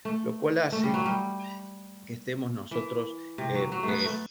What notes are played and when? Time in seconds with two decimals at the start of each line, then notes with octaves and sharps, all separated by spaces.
0.05 A3
0.72 A3
0.83 G3
0.94 F#3
1.06 G3
2.71 E3
3.38 C3
3.55 F#3
3.72 F#3
3.83 A3 B3
4.05 A3